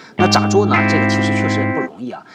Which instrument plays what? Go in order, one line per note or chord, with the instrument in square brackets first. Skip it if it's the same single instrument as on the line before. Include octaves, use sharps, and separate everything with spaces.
[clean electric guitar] G#2 G4
[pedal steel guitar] C4 E4 F4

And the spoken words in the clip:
那咋做呢？这个其实确实也不容易啊。